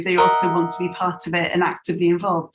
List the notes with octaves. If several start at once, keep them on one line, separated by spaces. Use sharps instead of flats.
A#4 D#5 E5 F#5